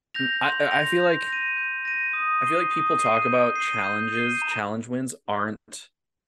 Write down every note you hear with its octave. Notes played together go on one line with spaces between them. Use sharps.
G6 A#6 F7
C6
G6 A#6 F7
G6
A#6 D#7
G6
A#6 D#7
D#6
C7 D#7 G7
D#6
C7 D#7 G7
G6
C7 D#7 G7
G6
C7 D#7 G7
A#5